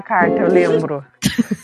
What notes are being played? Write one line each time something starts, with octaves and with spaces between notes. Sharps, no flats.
G3 A3 C4 C#4 F4 G#4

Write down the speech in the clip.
carta, eu lembro.